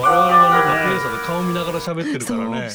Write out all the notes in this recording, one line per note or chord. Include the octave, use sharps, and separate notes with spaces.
F3 F#5 D6
G4 D5
E4 A#4 F#5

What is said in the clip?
我々はなんかはいピエさんの顔見ながら喋ってるそう、不からね。